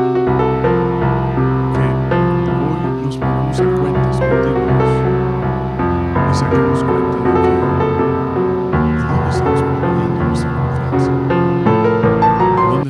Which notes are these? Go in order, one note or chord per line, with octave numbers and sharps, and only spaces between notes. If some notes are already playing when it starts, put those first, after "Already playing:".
Already playing: C3 F#4
F#4
C2
A4
F3 A#4
C2
C3
C2
F3
C2
C3
C2
F#3
C2
C5
C3 A#4
F#4
C2
A4
F#3
C2
F2
F#1
C3 A#4
F#3 A4
F2 F#4
A4
F#4
F#1
A4
C3 A4
F#3
D#2
F1
F#4
C#3 A4
F3
D#2
F1
C#3 F#4
F3
A2 A4
A#4
A1 A#4
A5
F#3 A#5
C6